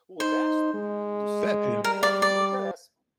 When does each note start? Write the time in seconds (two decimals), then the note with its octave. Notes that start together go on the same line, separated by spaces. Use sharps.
0.19 D#4 C5
0.74 G#3
1.84 G3 A#4
2.03 D5
2.22 D5